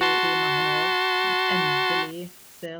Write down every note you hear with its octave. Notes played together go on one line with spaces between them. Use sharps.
F#4 A5 C6